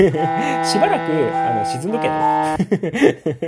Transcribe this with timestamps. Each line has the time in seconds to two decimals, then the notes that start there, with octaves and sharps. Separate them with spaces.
0.16 E3 G5
1.32 G5
1.91 D#3
2.20 A5